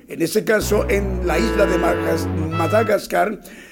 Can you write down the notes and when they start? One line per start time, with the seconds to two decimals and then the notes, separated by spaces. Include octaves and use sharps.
0.61 B1
1.28 A#1 E3 A4
1.94 F#2
2.52 G#2 E5